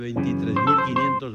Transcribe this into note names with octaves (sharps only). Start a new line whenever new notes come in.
F#2 C#3 E3
C5
A4
C5
C5